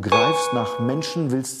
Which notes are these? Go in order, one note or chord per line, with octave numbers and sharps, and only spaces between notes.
B4 G#5 C#6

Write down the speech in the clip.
greifst nach Menschen, willst